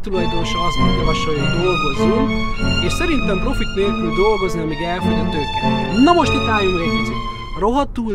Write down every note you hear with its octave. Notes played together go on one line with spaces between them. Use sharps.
A#2 A3 A5
C6
C3 F#3 A#3
C#6
C3 D#3 F#3 F6
D#6
A2 F#3 A3 C6
C#6
F2 C3 F#3 A3 F6
D#6
A2 F3 A3
F6
A#2 A3 D#6
C#6
A#2 A3
A#5
F#2 F3 A3 A5
A5
C3 F#3 A3
F6
F#2 C#3 A3 D#6
D#6
A#2 A3 C#6
C6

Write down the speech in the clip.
tulajdonosa azt javasolja, hogy dolgozzunk, és szerintem profit nélkül dolgozni, amíg elfogy a tőke. Na most itt álljunk meg egy picit. Rohadtul